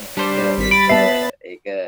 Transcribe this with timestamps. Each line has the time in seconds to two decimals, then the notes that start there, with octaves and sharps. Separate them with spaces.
0.17 G3 D4 C5
0.57 G#1 B6
0.71 B5 A6 D7
0.89 B3 E5 A5 C7